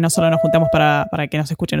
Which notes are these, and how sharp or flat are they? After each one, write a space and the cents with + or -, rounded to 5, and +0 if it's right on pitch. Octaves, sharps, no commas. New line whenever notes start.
E5 -5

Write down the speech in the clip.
no solo nos juntamos para, que nos escuchen